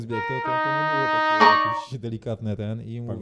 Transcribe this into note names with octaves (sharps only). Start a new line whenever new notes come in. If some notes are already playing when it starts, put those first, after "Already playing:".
A#4
D#4
D5 A#5 C#6